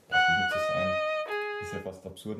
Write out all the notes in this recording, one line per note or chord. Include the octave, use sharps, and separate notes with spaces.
F#5 F#6
D#5
G#4